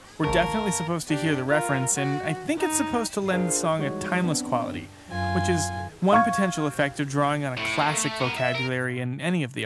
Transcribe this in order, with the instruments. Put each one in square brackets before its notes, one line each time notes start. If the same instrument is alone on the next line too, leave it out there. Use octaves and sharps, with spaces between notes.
[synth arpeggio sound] G#1 C#2 D#3 [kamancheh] A#3 [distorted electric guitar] A#4 [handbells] A5 C#6
[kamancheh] D4 G4
F4 A#4
F#4
D#4
[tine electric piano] D4 F4 G#4 A#4 C5 F5
E3 G3 G#3 D#4 F#4 C#5
B3 C4 D4
[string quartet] F#2 F4 G#5
[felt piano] F5 C#6 G#6
[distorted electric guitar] A2
A3 A#3
A3
B3 A#4
E5
A#4